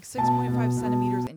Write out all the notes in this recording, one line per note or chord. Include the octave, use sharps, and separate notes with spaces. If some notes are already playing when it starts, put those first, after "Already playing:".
B2 A5
B2
B2